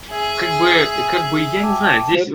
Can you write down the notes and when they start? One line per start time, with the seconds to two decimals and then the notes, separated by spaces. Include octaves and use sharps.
0.11 G#4 E5 G#5
1.63 G5 A5 D6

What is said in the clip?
как бы, как бы, я не знаю, здесь это...